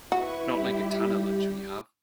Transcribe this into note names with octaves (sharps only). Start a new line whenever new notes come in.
E4 F#4 B4 C#6
G3 G4